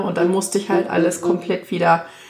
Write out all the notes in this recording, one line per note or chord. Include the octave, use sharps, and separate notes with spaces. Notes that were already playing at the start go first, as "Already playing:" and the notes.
F3
F3
E3
F3